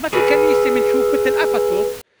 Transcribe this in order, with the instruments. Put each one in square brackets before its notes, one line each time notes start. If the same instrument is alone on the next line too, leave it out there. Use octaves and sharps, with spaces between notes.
[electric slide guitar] G#4 B4